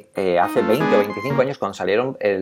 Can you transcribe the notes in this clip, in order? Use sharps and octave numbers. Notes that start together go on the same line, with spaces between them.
D#4
A3 F4
G#3 B3 D4 G#4
C6
C#3 A#3